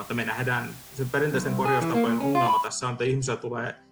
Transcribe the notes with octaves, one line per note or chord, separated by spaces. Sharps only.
B1
C2
G#4
E3
A#3
A#2
C#4
F4
B5